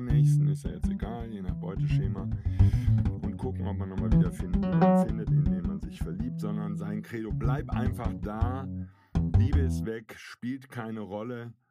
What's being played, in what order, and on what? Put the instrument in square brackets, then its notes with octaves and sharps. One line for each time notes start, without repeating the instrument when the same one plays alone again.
[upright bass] D3
F#3
G3
F#3
G3
E3
D3
C#3
A2
A2
G2
F#2
G2
B2
A2
F#2
G2
F#2
F#2
A2
E3
F#3
G3
G3
F#3
E3
F#3
E3
D3
F#3
G3
F#3
E3
E3
C#3
C#3
B2
A2
F#2
F#2
G2
F#2
E2
G2
E2